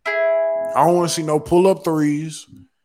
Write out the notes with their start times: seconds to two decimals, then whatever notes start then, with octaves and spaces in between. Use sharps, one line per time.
0.06 E4 G#4